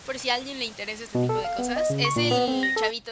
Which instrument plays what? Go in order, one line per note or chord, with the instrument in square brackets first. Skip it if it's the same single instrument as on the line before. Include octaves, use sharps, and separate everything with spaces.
[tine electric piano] B2
A4
F5
B3
D#5
C#3
C#6
A#2
B3
C4
A#6
A4